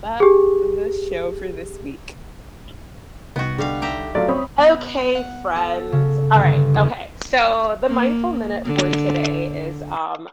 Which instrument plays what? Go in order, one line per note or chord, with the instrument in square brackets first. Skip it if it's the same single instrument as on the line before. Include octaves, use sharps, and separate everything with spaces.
[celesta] G4 G#4
[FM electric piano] C2 D#4 G5 [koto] B3 F#4
[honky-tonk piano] D3 [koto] G3 F5
[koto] G4 E5 A#5
[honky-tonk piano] F#3 A3 F4 [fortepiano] D5
[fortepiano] C4 [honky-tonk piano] C#5 B5 D#6
[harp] B3
F#5
A4
C#3
G1
E2
[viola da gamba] A#3
D3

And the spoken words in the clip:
up the show for this week. Okay, friends. All right. Okay. So the mindful minute for today is um